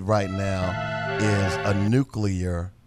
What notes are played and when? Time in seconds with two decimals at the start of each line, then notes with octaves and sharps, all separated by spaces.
0.15 E5
0.62 A2 D#3 F5 A5 F#6
1.04 G4 C#5